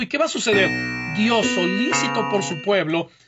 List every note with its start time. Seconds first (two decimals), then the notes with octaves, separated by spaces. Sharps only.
0.52 B1 A#6 D7 E7
1.43 B3 F7
1.91 C#3 A4 C5